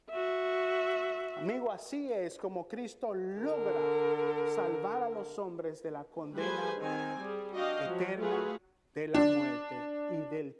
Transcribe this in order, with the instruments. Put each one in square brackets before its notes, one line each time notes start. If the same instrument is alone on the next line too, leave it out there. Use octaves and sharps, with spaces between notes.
[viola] F#4 E5
D3 A#4
[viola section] G3 A3 G#4 B4 C5 G#5
D#3 C4 G#5
G3 G#4
D4 F#4 D#5 F5 G5
F3 F#3
A3 F4 F#4 G#4 B4
[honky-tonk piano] D4